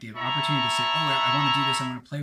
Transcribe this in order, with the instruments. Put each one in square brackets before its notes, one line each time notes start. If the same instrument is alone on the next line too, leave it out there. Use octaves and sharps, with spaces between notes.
[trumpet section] E4 E5 A5 A#5 C#6